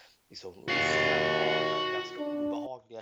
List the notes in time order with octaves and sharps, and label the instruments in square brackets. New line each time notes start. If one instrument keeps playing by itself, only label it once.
[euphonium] D#2 [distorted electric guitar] F#4 F5
[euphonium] D4